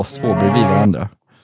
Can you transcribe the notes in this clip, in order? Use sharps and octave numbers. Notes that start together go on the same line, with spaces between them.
C#3
A3
A#3
C#4